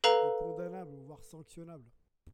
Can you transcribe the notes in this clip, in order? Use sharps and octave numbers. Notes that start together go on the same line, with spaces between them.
A4 B4 F5 A#5